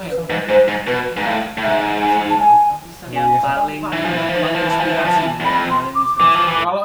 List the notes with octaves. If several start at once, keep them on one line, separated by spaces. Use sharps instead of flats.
B4
G#2
G#2 C5
G#2
B2 B4
G#2
A2 F5
A2
G#2 E5
G#5
A5
G#5
G#5
E3
F3
E3
F3
E3
F3
E3 A5
F3
E3
F3 A5
E3
E2
F2 B5
C6
D6
E3
F3
E3